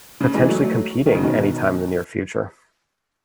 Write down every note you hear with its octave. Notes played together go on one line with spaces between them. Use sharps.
C#3
E3 G#3
F#3 A3
F#3 A3
D#3
C#3
B2 D#3